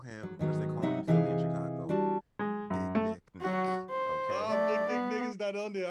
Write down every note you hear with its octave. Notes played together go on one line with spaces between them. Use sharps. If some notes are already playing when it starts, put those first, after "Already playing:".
F#3
G#2 D#3 F#3 B3
C3 F#3 D#4 E5 F#5
C3 E3 D#4 G#4 D#5 F5
G3 D4 F#4 A5
G#3
F#2
A3
F#3 F#4
C5
A3 D5
B3